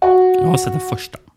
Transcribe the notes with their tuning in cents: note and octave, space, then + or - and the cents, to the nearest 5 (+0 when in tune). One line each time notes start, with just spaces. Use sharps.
F#4 -5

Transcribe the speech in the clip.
Jag har sett den första.